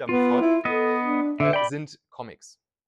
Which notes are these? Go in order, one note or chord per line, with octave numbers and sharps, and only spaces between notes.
B3 F4
E4
B3 A4 D#5
D4
D3 E5
D5 G5 B5